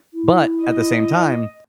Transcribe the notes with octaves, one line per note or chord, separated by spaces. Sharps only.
E4
D#5